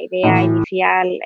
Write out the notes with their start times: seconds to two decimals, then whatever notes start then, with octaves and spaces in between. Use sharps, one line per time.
0.23 A2 E3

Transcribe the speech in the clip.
idea inicial